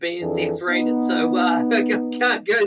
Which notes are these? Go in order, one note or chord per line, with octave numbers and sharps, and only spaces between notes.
F2 E3 D4 G#4 A4
B3 D#4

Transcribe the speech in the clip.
be. It's X-rated, so uh, I can't go